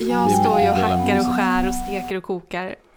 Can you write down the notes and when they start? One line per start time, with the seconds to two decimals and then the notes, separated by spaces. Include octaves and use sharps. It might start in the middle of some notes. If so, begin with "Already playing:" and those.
Already playing: F#4
0.09 F#3 G#5
0.32 G5
0.50 F5
0.55 F#3 F#5
0.99 B3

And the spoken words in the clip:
jag är står ju och hackar och skär och steker och kokar